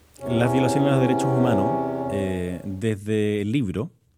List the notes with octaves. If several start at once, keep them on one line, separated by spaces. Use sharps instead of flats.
E2 C3 C#4